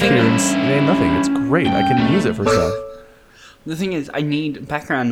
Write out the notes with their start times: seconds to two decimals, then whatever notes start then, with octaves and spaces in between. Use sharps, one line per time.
0.01 A1 A#3 C5
0.18 G2 C#4 E4
1.66 D2 G2 A3 G5
1.98 D1 A1 A3
2.45 A1 B3 A4 C#5 D6 E6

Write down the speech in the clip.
thing here is- and say nothing. It's great. I can use it for stuff. The thing is, I need background